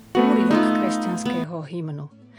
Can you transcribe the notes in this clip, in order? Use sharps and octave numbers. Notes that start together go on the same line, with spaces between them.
A3 B3 F#4 F#5
A3 B3 D#4 F4
B3